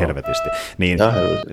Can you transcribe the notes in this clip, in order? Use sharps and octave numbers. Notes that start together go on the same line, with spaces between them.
E5
D#5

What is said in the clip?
helvetisti. Niin, helvetisti.